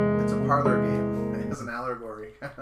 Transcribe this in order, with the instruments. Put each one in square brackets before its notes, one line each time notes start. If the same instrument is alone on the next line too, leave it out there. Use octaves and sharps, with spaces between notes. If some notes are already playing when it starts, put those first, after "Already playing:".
Already playing: [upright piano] E2 C3 E3 [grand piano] G#3
[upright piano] A#3
C3
[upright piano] E3 [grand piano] G#3
[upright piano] E2
A#3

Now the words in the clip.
it's a parlor game as an allegory.